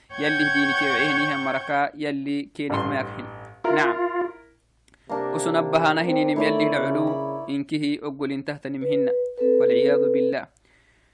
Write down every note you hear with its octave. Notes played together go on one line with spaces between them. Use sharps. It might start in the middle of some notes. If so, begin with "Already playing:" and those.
C#5 F#5 G5 C#6 G6 G#6
A1 G2 C6
E4 F4 A#4
C3 A#3 D4
C4
A3 E4 C#5 D5
C#3
B5
B4
C4 A4 B4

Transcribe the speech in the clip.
يلي دينك وعيهنها مركا يلي كينك ما يكحن نعم. وسنبها نهنين يلي لعلو إنكه أقول انتهت نمهن والعياذ بالله.